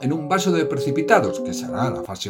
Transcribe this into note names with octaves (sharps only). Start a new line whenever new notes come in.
F#5
C#5
G#4
G#4
C#5
G#4
D4
C5
G4
B3
B3
C5
F4